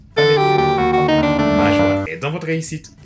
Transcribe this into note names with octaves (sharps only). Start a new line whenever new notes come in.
D3 A4
F#3 G4
D#2 G4
D#2 F#4
D3 F#4
D#4
D#2 D4
A3 D4
G2
G2